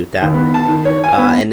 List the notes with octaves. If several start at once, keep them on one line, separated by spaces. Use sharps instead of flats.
D#2
B3
A5
D#3
C#5
G#5
B3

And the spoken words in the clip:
with that. Uh, and